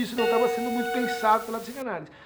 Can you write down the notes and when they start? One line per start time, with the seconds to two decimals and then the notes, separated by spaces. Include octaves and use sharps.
0.18 A#4 F#5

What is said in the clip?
isso não estava sendo muito pensado pela psicanálise.